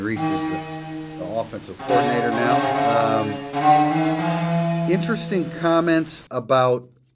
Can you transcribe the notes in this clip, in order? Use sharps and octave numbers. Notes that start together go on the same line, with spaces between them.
D#3
C3
C#3
C3
C#3
C3
C#3
C#3
D3
D#3
E3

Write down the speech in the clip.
Rees is the, the offensive coordinator now. Um, interesting comments about